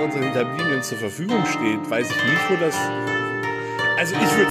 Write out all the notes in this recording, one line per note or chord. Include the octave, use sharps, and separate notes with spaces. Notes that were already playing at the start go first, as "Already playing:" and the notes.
Already playing: C3 D#3 A3 D#4 F5
D#5
D5
D3 F3 C4 D#4 C5
D#5
D5
C5
A4
G4
A#2 G3 D4
A4
A#4
D5
D3 F3 A3 C4 D#4
A#4
A4